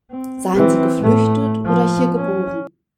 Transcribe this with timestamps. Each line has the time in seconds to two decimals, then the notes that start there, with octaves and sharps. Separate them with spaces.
0.11 C4
0.55 E3 C4
0.99 A2 A3
1.65 F3
2.16 C#4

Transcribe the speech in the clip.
seien sie geflüchtet oder hier geboren,